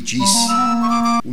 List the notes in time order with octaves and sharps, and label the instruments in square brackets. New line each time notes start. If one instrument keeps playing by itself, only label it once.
[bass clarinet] G3 [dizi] B5
[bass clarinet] A#3 [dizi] A#5
[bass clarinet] A#3 [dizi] E6
[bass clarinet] B3
A#3
[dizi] C#6
D6
D6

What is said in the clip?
disse: O